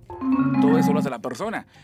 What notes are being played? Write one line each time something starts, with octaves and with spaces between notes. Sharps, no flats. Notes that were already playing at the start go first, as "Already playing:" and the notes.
F2
C4
A#3 C#4
C#3
G#3 C4
C#3 F#3
G#3